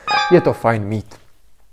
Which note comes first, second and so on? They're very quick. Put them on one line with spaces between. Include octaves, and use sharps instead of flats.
D#6 G#5 G5 D6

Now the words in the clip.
je to fajn mít.